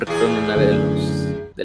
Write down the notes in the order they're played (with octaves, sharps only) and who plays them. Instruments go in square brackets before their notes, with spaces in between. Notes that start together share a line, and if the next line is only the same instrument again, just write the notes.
[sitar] E2 G#4
[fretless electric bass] F#2 D3 A3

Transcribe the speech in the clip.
recuperado una nave de los de